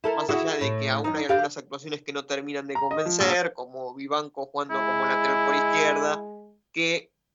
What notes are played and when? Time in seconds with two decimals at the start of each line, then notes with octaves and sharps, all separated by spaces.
0.04 E4 A4 A#4
0.29 E4 F#4 G#4
0.61 A2
1.04 F#2 D#4
1.29 G4 F5
2.75 A#5
2.91 D#5
3.06 F3
3.20 A#1
4.70 G#3 E4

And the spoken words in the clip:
Más allá de que aún hay algunas actuaciones que no terminan de convencer, como Vivanco jugando como lateral por izquierda, que